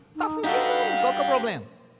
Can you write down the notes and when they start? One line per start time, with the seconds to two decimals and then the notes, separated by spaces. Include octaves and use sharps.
0.16 D#4
0.44 D4 D#4 F#4 G4 A4 F5